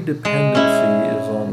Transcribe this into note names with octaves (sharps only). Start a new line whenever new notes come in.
G#3
C#4 E4